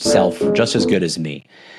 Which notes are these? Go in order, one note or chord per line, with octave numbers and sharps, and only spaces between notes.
G#3 B3 E4 A4 D5
G#3 C#4 G#4
B3 E4 A4